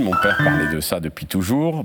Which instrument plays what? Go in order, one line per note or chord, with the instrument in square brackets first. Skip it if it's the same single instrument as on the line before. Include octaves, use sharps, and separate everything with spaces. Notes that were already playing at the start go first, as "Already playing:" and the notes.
[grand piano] E6
F#6
G6
[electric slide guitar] D3 [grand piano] A6
[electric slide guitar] E4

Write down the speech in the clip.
Mon père parlait de ça depuis toujours.